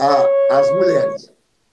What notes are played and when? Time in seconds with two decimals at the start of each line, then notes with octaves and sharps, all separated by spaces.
0.06 C#5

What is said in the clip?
às mulheres.